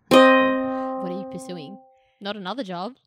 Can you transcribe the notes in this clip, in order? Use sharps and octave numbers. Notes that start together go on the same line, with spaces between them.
C4 D#5